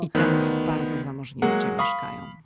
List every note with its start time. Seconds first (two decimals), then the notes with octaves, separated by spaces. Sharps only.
0.15 D2 D#3 B3 C5 F#6
1.42 F#3 G#3 A#3 F#5
1.79 F5 B5 C#6 D#6 B6